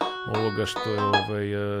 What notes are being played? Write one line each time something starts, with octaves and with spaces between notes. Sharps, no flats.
F#4
F#4
B3
C4
G#5